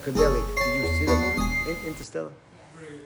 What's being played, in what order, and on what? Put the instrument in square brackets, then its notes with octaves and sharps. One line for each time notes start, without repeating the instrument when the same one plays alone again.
[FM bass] F#1 [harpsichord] G#4 A4 C#5
[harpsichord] C#5 A5 [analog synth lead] C7
[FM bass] E2
[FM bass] D#2 [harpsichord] B3 D4 C#6
[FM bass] E1 [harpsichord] G#5 D#6